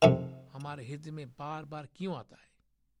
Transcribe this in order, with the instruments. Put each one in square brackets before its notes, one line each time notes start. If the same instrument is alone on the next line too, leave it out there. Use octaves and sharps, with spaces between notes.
[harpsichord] F2 C3 D#3